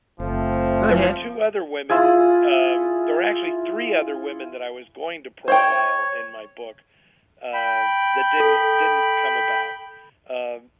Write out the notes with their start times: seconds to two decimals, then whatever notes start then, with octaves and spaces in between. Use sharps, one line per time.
0.20 F#1 F3 A3 C4
1.89 E4 F4 G#4
5.48 C5 C#5 F#5 G5
7.53 G5 B5
8.40 A4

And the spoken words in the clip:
go there ahead. were two other women. Um, there were actually three other women that I was going to profile in my book uh, that didn't didn't come about. Uh,